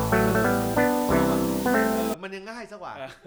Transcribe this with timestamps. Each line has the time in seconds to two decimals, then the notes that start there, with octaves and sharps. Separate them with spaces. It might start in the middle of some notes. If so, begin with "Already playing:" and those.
Already playing: A1 A2 E3
0.12 F#3 A3
0.35 A3
0.44 G3 B3
0.76 B3 D4
1.09 C2 C3 E3
1.66 B3
1.74 A3 C4